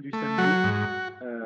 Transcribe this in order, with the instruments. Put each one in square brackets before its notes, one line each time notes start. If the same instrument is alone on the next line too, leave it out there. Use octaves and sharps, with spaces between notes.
[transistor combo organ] A3
F#3 F#4
G#2